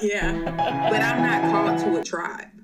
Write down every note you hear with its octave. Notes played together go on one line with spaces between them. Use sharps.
E3
E3
G#5
C#3
E5
C#3 F#5
E3 G#5
G#5
E3 A5
E5
E3 F#5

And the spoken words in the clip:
Yeah. But I'm not called to a tribe.